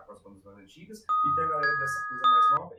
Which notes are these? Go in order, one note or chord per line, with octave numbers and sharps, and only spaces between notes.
D#6
G#6
D#6